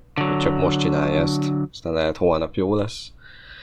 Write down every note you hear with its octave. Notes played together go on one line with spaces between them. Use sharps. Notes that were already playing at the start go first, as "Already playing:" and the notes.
D3 F#3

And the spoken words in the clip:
hogy csak most csinálja ezt. Aztán lehet holnap jó lesz.